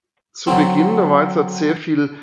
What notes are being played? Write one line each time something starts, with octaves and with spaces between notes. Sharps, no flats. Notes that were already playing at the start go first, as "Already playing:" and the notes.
D3 F#3 C4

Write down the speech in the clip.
zu Beginn. Da war jetzt halt sehr viel.